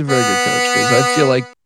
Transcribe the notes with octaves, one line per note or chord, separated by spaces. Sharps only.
B3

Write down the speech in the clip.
a very good coach because I feel like